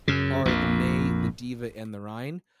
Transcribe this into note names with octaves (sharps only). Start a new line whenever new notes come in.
F#2 C#3
A#1 F2 A#2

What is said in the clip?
are the Mei the D.Va and the Rein